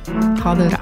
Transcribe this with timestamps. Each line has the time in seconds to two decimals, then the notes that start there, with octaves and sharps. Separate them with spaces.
0.07 E3 F#3 A3
0.36 A#3
0.51 F3 G3